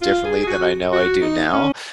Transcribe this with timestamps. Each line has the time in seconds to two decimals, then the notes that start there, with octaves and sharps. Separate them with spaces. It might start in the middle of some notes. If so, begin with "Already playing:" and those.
0.02 F4
0.25 G#4
0.43 G#4
0.47 F#4
0.92 F#4
1.22 D#4
1.53 C#4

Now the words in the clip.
differently than I know I do now